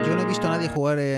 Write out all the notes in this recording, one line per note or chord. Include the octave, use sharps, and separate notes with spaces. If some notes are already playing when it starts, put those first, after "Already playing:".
Already playing: A#2 G#3 A#3 D#4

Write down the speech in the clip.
yo no he visto a nadie jugar,